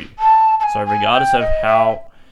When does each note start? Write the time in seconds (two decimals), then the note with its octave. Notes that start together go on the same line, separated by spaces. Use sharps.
0.19 A5
0.60 A5
0.64 G#5
0.86 G#5
1.13 G5
1.40 D#5
1.66 E5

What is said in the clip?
you. So regardless of how,